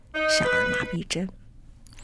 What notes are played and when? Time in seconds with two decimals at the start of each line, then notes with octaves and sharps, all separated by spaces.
0.15 D#4
0.45 B4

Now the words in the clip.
小儿麻痹症。